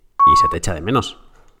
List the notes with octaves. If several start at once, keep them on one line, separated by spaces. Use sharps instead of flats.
C#6